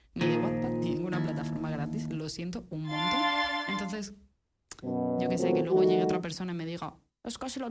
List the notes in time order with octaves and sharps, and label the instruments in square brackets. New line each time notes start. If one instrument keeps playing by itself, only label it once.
[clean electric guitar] A#2 [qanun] D#3 F3 G#4
[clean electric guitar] D#2 [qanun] E4
[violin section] D4 F5 C6 A6
[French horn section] F#2 B2 B3
B2 F#3 A3 A#3 C4 F4
D#3 G3 A3 D#4 F#4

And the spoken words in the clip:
Ni de Wattpad, ni de ninguna plataforma gratis. Lo siento un montón. Entonces, yo que sé, que luego llegue otra persona y me diga, es que si lo